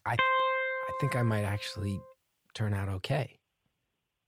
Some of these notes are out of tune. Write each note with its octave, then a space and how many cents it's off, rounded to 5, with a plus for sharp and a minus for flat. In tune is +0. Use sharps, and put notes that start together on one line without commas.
C5 +0